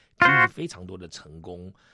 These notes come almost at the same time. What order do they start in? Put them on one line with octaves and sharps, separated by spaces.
F4 C5 F#4